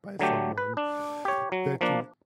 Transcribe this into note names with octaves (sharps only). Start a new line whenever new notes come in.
D3 F#3 A3 G4
B4
D4
G4 C#5
F#3
F3 A#3 D4